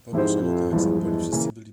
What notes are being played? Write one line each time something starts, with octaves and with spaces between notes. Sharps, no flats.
G#2 F3 C4 E4 G4 C5
F2
E2 G2 F3 G#3 E4
E2
C#3 E3 A#3